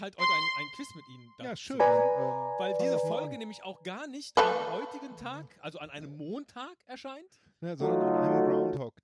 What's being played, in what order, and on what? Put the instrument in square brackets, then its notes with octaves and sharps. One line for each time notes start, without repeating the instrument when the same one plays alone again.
[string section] C6
[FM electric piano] B4 D5 G#5 A#5
[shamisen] A3 A4 B4
[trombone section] F#3 A3 D#4 F4 F#4 A4